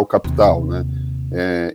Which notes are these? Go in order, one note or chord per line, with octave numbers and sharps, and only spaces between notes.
D#2 C3